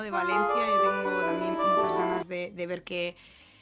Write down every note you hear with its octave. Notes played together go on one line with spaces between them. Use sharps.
F4
G#4 A4
D5
D5
G4
B4
D4 B4
E4
D4
E4
D#4
D5
A3 G4
F#4
E4 F4